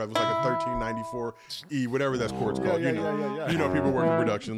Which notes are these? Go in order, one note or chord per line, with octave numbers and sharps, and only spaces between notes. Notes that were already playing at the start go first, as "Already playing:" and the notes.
E4
C2
G#3
F#2
E3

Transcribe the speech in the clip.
I was like a 1394E, whatever that cord's called. Mm-hmm. yeah, you know, yeah, yeah, yeah. You know, people working production.